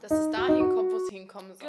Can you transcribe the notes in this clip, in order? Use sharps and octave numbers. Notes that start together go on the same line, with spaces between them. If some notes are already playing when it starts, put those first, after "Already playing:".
D#4
F#4
D#4
F#4